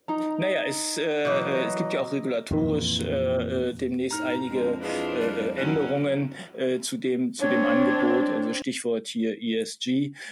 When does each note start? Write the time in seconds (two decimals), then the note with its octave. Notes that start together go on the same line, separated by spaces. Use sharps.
0.08 D#4 A#5
1.25 B2 E3 F#3 D#5
2.50 F2 A#2 E3
4.11 A2 D#4 A#5 F6
4.48 F2 G#3 C4 D4
4.81 D4 E4 F4 G#4 B4 D#5
5.20 G3
5.58 F#3 C#4 E4 F#6 D#7
7.40 C4 D4 C#5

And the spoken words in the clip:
Naja, es, äh, äh, es gibt ja auch regulatorisch äh, äh demnächst einige äh, äh, Änderungen äh, zu, dem, zu dem Angebot, also Stichwort hier ESG.